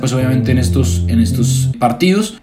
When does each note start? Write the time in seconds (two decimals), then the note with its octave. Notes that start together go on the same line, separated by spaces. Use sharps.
0.21 A2
0.48 F2
1.31 C3